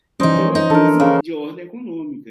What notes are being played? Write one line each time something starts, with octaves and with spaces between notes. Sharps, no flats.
E3 G3 C#4 D#4 C5 D#5
F3 C#5
D#4
E3 D4 A4 A#4
C#3 A#3